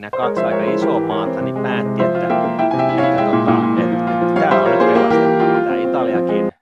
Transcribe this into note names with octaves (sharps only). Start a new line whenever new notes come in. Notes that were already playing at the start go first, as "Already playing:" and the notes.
C5
G#3 A#4 C#5
F3 C5 E5
G#3 A#4 C#5
E4 G#4 C5
E3 G4 A#4
E3
E3 A#4 C#5
C4
C3
G#3
G#3
C3
F3 C5 E5
F4
A#3 E5 G5
A#3
E4 E5 G5
G#5
C3
E5 G5
E4
C#5 F5
E4
G#3 E5 G5
A#2
A#2
A#2
F3
F3
F4
F3
G3 C#5 F5
G3 C5 E5
F4 A#4 C#5
A#3 G#4 C5
A#3 G4 A#4
E3 G4 A#4
E3 G4
F4 G4
F4
C4
C4
C4
F3
G#3